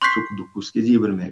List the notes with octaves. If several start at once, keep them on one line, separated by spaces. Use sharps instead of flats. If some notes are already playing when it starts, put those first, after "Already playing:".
C6 C#6 F#6 G6 B6 C7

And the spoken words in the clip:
सुख दुख उसके जीवन में